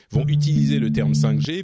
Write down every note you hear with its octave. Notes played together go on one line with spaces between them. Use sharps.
D3
A3
D3